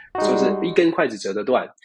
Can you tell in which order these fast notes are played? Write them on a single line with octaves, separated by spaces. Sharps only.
F#4 D#4 G#3 G3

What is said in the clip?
说是一根筷子折得断。